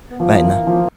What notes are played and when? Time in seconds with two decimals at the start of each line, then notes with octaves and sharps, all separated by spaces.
0.10 B3
0.20 F3 A#3
0.44 E3
0.67 F3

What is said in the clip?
veiene.